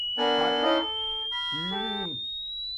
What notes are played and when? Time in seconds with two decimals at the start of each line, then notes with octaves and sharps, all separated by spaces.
0.18 B3 D4 A#4 F#5 G#5 A5
0.63 C#4 D#4 E4 D#5 F5 A5
0.82 A4
1.32 B5 F6
1.71 G4 A4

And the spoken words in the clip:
høj hylen,